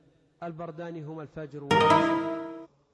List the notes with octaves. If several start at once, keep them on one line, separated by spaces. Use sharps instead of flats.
A#4
D#5
E4